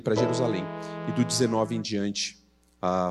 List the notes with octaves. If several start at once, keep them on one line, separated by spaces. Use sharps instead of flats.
E3 G#3 E4 A4 B4 C#5 D5